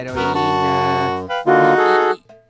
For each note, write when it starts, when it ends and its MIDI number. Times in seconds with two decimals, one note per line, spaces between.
0.16 1.26 42
0.16 0.32 59
0.16 0.32 66
0.16 0.32 70
0.35 1.17 66
0.35 1.17 81
1.29 1.40 71
1.29 1.40 77
1.29 1.40 79
1.46 1.73 50
1.46 1.73 58
1.46 2.08 63
1.46 1.73 65
1.46 2.11 66
1.78 2.11 68
1.78 2.11 69